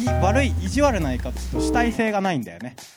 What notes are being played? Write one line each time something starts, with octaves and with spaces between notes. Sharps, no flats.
E2 B2 D#5 G5
F2
B1
D#4 G4 A4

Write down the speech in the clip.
悪い意地悪な言い方すると主体性がないんだよね。